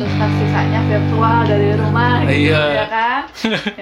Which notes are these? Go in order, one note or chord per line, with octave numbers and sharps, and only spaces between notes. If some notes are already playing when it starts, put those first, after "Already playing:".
G2 D3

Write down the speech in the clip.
Terus sisanya virtual dari rumah gitu Iya. ya kan.